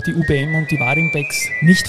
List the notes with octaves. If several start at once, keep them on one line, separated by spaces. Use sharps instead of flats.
G#6
A#6
B6
B6
D#7
D7
E7
D#7
D7
C7
B6
A#6